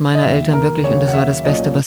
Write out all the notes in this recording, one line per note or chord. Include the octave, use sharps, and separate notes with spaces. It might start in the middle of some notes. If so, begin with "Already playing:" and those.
D#5
E1 D#2 D#3 E5
A#4
D#2 C#3 F#3 A#3 C#4 C#5
F#5
E5
B1 A#2 A#3 C#4 D#5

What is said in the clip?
meiner Eltern wirklich und das war das Beste, was